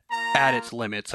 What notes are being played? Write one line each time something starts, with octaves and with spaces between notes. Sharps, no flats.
A#3 F4 A#5